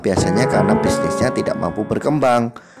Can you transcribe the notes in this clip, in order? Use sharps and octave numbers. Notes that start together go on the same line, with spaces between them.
E3
C#3
D2
A3
C#4
G3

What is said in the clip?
biasanya karena bisnisnya tidak mampu berkembang,